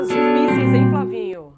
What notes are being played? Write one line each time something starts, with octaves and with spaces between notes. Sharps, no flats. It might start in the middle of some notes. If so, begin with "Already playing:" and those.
Already playing: F#4
B3 D4 F4 A4 C#5
A#2 G3 C4